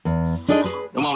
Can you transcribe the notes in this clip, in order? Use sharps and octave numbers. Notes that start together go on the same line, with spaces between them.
E2
D4 D#4 G#4 A4 D#5
G#4 B4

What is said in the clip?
Đúng không?